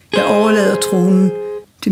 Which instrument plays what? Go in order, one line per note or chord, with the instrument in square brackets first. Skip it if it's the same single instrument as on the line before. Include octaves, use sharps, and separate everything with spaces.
[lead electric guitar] G#4 C5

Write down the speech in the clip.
Jeg overlader tronen til